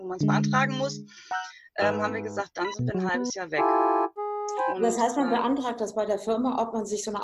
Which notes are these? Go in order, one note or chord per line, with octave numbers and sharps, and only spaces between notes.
D3 G#3
F#5 A#5 E6 F#6 G6
G#2 B4 E5
B5
B2
F#3
B3
E4 F4 G4 A4 G#5
G#4
C5 G5 G#5 B5
B3